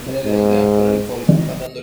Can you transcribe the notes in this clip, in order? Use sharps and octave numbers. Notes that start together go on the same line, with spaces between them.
G#2